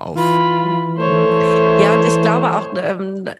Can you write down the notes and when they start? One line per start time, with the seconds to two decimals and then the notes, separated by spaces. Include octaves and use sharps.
0.16 E3 F4 B5
0.98 A3 A4 C5 C#5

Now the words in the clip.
auf. Mhm. Ja, und ich glaube auch, ähm,